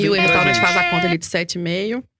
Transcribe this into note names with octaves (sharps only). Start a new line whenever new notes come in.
F4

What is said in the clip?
E o restaurante faz a conta ali de 7,5,